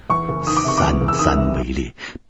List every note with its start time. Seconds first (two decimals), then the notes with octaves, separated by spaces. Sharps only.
0.10 E2 C#6
0.29 F#1
0.47 D#3 D#6
0.57 D6
0.64 C3 C#6
0.78 E2 D6
1.01 F#1
1.08 E6
1.19 D#3 D#6
1.37 C3